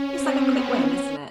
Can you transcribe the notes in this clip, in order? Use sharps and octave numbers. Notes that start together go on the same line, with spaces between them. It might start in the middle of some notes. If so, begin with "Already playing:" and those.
Already playing: C#4
C4
B3
C#4